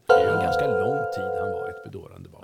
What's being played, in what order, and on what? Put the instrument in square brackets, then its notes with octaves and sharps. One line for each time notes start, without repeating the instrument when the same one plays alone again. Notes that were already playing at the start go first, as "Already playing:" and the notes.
[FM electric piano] A4 B4 C5 F5 F#5 F6